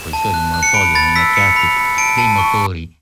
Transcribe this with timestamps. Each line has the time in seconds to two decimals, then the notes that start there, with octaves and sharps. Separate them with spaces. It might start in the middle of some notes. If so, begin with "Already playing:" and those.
Already playing: E7
0.13 A5
0.34 F#6
0.54 F#6
0.63 C#7
0.74 B5 D7
0.95 B5 A6
1.16 E6 B6
1.36 B5 C#7
1.56 B5
1.77 B5
1.98 A5 D7
2.18 A5
2.38 C#6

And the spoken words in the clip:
posizione di monopolio nei mercati dei motori